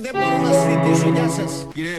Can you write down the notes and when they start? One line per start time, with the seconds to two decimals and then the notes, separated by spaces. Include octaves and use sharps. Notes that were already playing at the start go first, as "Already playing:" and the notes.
0.14 C#3 E3 G4
0.49 C#4